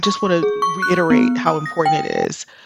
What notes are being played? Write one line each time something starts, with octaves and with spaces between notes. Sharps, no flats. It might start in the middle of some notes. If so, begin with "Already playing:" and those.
C#6
G#4
C#6
F#6
B3
D#6
A#6
G5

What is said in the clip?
just want to reiterate how important it is